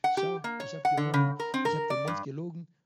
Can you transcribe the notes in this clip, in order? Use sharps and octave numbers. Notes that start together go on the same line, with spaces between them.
F#5
G4
A#3
C#5
F#5
D3
C#3
A#4
C4
A#4
D5
G2